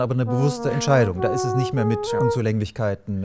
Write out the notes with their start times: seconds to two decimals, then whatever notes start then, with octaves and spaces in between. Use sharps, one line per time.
0.27 B3
0.56 A#3
1.16 F#4
1.76 G#4
2.07 A#4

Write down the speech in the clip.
aber eine bewusste Entscheidung. Da ist es nicht mehr mit ja. Unzulänglichkeiten